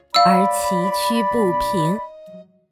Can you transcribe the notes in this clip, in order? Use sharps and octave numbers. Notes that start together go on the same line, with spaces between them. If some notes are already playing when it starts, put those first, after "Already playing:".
D5 F5 B5 E6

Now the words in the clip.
而崎岖不平。